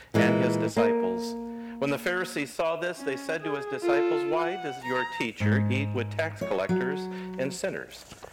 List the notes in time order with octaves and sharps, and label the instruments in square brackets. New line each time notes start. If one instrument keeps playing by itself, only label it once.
[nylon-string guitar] A#2 E3 G#3
A#3
[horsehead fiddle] C#4
G#4
F4 A4
F#5
A#5
[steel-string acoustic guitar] G#2
C#5
F#3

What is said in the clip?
and his disciples. When the Pharisees saw this, they said to his disciples, Why does your teacher eat with tax collectors and sinners?